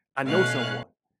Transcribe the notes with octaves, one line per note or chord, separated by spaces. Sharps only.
B2 A3 C#4 F5 F#6